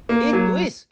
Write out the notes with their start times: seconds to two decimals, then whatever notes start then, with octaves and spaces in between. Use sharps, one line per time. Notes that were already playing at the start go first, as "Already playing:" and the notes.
0.09 A#3
0.33 F#3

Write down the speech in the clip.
esto es